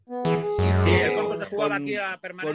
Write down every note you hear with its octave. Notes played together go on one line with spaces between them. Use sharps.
B3
E3 G#4
G#4
F#2 G#3
G#4
B3
G#4
E3